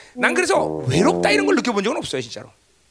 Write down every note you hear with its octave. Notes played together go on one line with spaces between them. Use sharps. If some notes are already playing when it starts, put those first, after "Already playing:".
B3
D#2
F2
D4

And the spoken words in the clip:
난 그래서 외롭다 이런 걸 느껴본 적은 없어요, 진짜로.